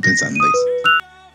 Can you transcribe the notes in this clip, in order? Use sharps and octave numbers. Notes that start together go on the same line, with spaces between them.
A#6
D#6 D#7
B4
E6 F#6 F7